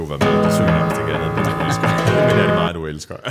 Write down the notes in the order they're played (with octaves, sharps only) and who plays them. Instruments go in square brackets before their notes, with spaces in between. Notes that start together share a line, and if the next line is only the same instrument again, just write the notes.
[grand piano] A1 [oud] G#3 B3
[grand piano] A1
A1
A1
A1
A1
A1
A1
[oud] E3
[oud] B2 D#3 [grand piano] G#3
[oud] B2 [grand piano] G#3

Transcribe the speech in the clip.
jo være med. De synger nærmest ikke andet end den, jeg elsker. Men er det meget, du elsker?